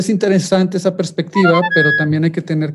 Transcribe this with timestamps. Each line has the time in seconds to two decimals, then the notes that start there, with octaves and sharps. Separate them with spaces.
1.35 B5
1.44 F5
1.53 C6
1.61 A5
1.70 G#6